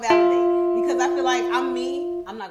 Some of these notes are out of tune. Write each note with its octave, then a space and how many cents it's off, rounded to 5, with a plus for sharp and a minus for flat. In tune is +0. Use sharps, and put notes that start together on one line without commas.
F4 +0 E5 -20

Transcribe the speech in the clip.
validate because I feel like I'm me. I'm not